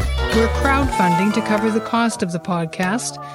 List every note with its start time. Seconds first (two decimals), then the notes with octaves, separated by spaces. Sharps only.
0.17 B2 A#4
0.36 B3
0.55 A#2 D4
0.74 G4
0.92 A4
1.11 F4
1.30 A2 D5
1.48 F4
1.67 E5
1.86 E5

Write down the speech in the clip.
We're crowdfunding to cover the cost of the podcast.